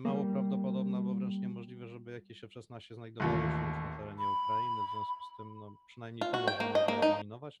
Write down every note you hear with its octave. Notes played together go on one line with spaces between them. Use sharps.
G3 A#3
A1 D#2 F4
B5
F4
F#4
G5
A#3
D#5
A#3
D#4